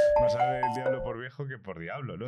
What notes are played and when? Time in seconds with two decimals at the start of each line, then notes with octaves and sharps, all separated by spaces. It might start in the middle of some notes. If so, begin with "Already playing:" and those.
Already playing: D5
0.16 A5
0.40 F#5
0.63 A5
0.86 C5